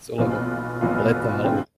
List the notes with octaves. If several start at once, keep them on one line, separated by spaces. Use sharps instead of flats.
B1 B2 B3 F4
B1 B2 B3 F4
D3 A3 C4 G4